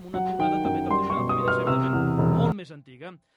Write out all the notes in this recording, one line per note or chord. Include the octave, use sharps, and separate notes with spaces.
F#3 F#5
D#3 G5
F#2 G5
G3 C6
C#6
B2
D#6
B3
F6
C3 E6
E2
E1